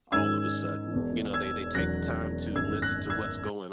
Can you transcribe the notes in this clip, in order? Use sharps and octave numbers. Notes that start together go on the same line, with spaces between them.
G#2 D#3 G#3 C#4 E6 G#6
E1 E2 B2
E6 G#6
E1 E2 D#3 F#3 C#4 F#6 A#6
G#1 F#2 D#3 G#3 E6 G#6
F#6 A#6
E6 G#6